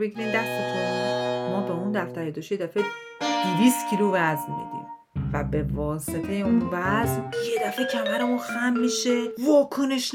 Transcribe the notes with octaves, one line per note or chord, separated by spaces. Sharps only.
B2 D#5 G#5
A#4
A#3 D4 A#5
C2 D3
E4
D#4
A#3
C4
C#3
C3
A#4
F#5
C5
C#5
D5
F5
A3
A4
A4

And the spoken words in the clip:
بگیرین دستتون. ما به اون دفتر یادداشت یه دفعه 200 کیلو وزن میدیم و به واسطه اون وزن یه دفعه کمرمون خم میشه واکنش